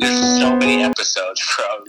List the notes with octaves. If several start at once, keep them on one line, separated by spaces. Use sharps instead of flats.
B3
B3
C5
G#4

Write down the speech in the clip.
There's so many episodes, bro.